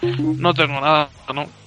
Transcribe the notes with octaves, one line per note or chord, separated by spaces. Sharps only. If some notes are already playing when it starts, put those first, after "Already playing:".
C3 F4
D4
D#4